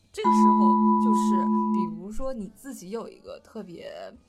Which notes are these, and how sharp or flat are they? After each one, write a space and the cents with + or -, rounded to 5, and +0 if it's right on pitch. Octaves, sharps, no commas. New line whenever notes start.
A3 -40 F4 -10 B5 +0